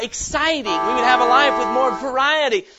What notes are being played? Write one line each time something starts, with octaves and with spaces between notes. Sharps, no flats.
A3 E4 G4 A4